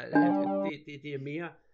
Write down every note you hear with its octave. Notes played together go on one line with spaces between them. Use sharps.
D#3 D4
F3
G3
G3